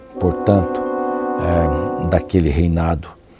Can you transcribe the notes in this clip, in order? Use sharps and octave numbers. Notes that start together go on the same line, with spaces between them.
B3 C4 D4 F#4 C5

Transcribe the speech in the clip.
portanto, é, daquele reinado.